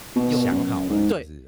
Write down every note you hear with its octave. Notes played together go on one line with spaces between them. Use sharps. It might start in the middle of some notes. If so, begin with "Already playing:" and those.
B2
F#2
G#2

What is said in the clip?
有，想好了，是不是？